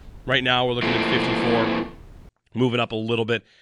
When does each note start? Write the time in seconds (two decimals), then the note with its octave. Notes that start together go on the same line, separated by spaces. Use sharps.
0.82 E3 F3 A3 A#3 C4